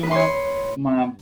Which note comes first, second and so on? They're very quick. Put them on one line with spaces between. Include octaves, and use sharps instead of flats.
B4 B5 C6 C#5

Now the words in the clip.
uma, uma